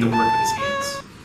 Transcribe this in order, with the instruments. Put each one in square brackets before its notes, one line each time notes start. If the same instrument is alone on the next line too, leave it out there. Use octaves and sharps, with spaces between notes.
[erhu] A5
C#5